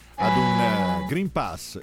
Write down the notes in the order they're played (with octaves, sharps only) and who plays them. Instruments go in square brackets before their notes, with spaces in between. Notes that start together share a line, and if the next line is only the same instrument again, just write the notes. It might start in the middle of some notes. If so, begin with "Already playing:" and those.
[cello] F#3 B4 [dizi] G#5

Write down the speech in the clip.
ad un eh, Green Pass.